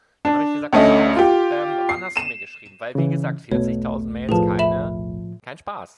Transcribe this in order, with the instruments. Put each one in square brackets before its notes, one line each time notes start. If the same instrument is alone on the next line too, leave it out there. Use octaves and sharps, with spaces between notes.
[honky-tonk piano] D4
D2 A3 C#4 D#5
F4 G4
C7
D#7 E7
[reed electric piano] C#3 E3
[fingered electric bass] E1 B1 A3 [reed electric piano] B2 [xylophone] C#5
[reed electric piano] A2 F3 [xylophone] G#4 B4 A5
[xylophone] E5 B5 E7